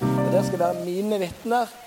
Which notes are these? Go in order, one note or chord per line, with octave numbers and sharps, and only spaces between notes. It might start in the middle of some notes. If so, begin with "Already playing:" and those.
C3 D#3 G3 A#3
D5
D#5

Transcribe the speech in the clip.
Og dere skal være mine vitner